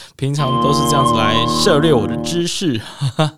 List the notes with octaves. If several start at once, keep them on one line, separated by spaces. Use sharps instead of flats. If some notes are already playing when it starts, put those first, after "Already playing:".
D#2 A#2 C6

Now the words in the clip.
平常都是这样子来涉猎我的知识。